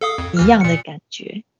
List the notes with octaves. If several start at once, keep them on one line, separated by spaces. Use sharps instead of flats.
A4 F5 D#6
F2
D#2 E3 F6
A#2 C#7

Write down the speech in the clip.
一样的感觉。